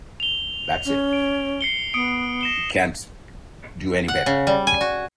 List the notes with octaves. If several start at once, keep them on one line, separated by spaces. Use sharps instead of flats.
F7 G7
C#4
D7
C7 C#7 G7
B3 D#6 C#7 D7
A#6 E7 G7
F#5
C#3
G3
G#5
F#4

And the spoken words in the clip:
That's it. You can't do any better.